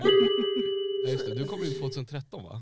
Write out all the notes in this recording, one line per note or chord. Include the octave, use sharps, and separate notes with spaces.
G4 G#4 F#7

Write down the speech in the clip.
Ja, just det, du kom in 2013 va?